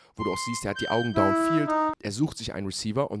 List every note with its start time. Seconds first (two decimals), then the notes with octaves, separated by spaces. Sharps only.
0.20 C6
0.76 G6
1.16 E4
1.67 D#4